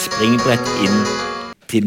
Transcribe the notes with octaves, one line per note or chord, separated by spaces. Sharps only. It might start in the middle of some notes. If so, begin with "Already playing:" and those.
Already playing: F#3
A#3 A#4 C#5
B2 A#4 C#5
B2 G#4 B4
A#4 C#5
F#3
G#4 B4
A#3